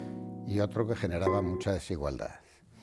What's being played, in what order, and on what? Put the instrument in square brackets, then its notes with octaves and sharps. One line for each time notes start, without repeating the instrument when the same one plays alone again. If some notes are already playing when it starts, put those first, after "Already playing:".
Already playing: [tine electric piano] A2 F#3 B3 D#4
[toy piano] F#4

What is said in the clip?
y otro que generaba mucha desigualdad.